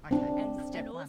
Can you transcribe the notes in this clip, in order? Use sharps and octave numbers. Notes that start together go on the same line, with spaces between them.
C4 D4